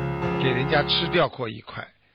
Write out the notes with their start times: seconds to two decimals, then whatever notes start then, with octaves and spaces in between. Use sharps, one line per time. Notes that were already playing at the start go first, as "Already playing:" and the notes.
Already playing: C#2 C#3 F3
0.22 C#2 C#3 F3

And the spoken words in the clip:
给人家吃掉过一块，